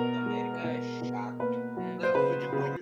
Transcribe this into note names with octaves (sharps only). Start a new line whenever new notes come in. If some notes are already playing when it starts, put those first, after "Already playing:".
Already playing: B2 A#4
G#3
B2
B2
A#3 B4
F#3
C5
C#3 B4
C#3